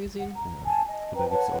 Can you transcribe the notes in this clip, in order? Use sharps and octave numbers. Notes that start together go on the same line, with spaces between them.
F#5
A#5
G#5 A5
D#5
B4 C5 G5 A#5
B4 C#5 F#5 A5